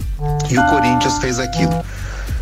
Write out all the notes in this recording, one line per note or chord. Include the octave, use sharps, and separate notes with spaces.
D3
D4 F5 F#6
E3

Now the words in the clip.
e o Corinthians fez aquilo.